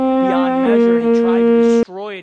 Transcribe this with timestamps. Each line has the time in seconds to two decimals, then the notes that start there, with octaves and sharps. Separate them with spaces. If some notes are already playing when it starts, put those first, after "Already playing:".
Already playing: C4
0.66 A#3
1.04 A#3